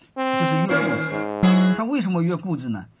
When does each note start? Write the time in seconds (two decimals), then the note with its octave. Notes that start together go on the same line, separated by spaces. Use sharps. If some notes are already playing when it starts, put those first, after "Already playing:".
0.17 C4
0.69 A#2 D#3 C#4 C5
1.11 G#2
1.43 F#3 E4 F#4 G#4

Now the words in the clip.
就是越固执？他为什么越固执呢？